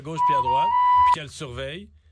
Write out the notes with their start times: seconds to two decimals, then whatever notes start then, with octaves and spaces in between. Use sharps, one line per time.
0.17 B5
0.45 A#5
0.71 B5